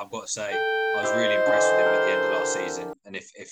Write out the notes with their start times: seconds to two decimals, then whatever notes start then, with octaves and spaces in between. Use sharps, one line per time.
0.52 A4 G5
1.03 E4 G4 C5 D#5
1.46 D3 E3 D4
1.86 A#4